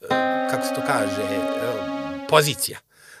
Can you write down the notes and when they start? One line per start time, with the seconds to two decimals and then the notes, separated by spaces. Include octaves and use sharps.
0.11 C4 C#4 D#5